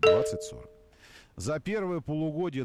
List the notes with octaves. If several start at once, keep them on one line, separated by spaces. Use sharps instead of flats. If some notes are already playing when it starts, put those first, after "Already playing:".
A4 D#5